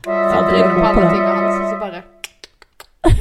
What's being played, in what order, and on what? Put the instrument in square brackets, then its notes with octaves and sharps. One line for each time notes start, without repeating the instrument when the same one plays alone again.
[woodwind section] F#3 G3 F4 A4 D#5 E5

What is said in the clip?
Sitter du er inne på god på alle tingene tinga hans, og så bare